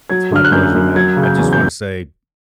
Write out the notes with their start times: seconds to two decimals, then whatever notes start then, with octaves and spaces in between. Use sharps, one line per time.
0.10 F#3 G#6
0.32 D3 F6
0.45 F#6
0.52 F#2 G6
0.74 F#2
0.95 F#3 G#6
1.16 C#3
1.23 G6
1.38 E2
1.53 G6